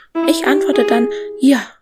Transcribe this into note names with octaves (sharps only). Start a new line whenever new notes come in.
E4
G4
G#4